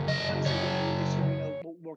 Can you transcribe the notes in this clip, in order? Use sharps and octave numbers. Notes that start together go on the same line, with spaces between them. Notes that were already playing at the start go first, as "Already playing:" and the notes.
Already playing: F#2 C#3
D#5
F#2 C#3 C#5